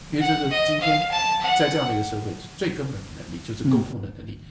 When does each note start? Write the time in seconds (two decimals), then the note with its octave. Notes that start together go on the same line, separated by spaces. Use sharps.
0.20 F#5
0.51 D#5
0.81 F5
1.11 A5
1.41 F#5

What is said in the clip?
因为这是今天在这样的一个社会最根本的能力，就是沟通的能力。